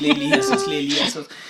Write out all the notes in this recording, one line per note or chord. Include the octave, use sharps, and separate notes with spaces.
C#5
A5
G4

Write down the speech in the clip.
lill Jesus, lill Jesus.